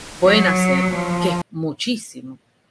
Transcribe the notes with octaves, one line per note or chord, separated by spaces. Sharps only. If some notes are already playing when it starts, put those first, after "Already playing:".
F#3
F3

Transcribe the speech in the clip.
pueden hacer, que es muchísimo,